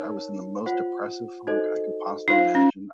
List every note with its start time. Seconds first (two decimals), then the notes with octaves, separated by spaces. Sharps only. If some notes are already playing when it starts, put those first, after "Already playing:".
Already playing: D#4 A#4 C#5 A5
0.66 F4 C5 F#5
1.47 D#4 F#4 A4 C5 D#5
2.28 D#4 F4 C5 F5
2.55 C#4